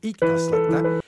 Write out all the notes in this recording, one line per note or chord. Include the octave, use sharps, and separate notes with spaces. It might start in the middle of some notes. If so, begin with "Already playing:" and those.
E3 B4
A4
E3
B4